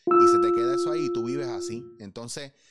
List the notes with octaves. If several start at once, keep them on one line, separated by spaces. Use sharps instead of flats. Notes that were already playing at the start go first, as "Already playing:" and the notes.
F4 E6